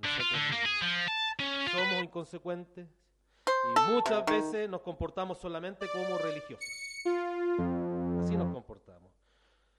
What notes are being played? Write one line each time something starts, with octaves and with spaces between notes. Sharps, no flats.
D3
F4
D3
A#3
G#4
F3
A5
C#4
F4
B4
C5
A4
C3
D#3
D5
C#7
F4
F2